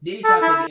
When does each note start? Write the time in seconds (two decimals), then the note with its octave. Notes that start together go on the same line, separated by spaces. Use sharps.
0.24 A4
0.42 E4